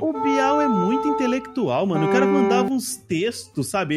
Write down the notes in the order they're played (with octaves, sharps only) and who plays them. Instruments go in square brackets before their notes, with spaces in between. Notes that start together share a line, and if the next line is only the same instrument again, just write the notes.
[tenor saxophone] A4
G3